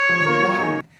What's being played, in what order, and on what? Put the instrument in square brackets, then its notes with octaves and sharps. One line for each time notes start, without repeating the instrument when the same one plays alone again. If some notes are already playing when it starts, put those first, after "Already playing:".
Already playing: [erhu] C#5
[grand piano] F3
A#3 F4 A#4
F#3
A#3 D#4 G#4